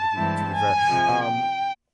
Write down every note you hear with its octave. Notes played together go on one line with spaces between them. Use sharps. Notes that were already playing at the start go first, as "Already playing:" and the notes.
Already playing: A5
G2 E3 G#3 C4 E4
G#5
C3 F3 G#3
G5